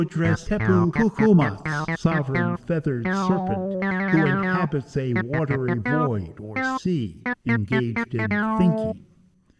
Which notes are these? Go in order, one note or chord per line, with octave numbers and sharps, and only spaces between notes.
G#2
A2
G#2
A2
D3
C#3
D3
D#3
D3
D#3
E3
F3
F3
F#3
G3
F#3
G3
F#3
G3
F#3
G3
F#3
G3
F#3
G3
F#3
G3
F#3
G3
F#3
F#3
C3
B2
F3
B3
C4
B3
A#3
A3
A#3
A3
G#3
A3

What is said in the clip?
address Tepeu Kukumats, sovereign feathered serpent, who inhabits a watery void or sea, engaged in thinking